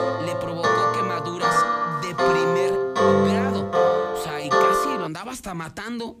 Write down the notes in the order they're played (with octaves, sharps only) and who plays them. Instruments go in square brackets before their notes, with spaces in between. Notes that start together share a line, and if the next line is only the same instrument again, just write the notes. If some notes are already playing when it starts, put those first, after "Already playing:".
Already playing: [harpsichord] A2 F3 C4
A#2 A3 D4
E3 A#3 D4
C3 F3 C4 F4
G2 F3 A3 E4
F2 D3 F3
F3 A3 D4 G4